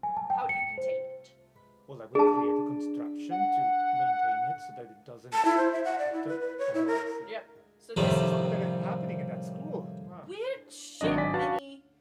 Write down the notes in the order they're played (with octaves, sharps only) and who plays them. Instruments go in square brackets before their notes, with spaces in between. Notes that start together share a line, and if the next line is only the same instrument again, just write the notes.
[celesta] G#5
A5
G5
C#7
C5
[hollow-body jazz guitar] D4 [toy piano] G#4 A5
[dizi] F#5
[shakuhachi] A5
E4
C5
E5
F#5
D5
E4
B4
B4
C#5
E4
A#4
[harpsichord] A2 C3 D#3 F3 G3
[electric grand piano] G#1 F#3 D4 D#5
D5 G#5 B6
F#4 B4 F5 F#5 A5 A6